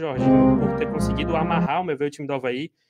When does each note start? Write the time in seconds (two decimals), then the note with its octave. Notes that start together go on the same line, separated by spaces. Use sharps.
0.17 C#2 C3 G#3 C4
0.58 G3 A#3
0.98 C2 A#2 F3 G#3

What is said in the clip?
Jorginho, por ter conseguido amarrar, ao meu ver, o time do Havaí,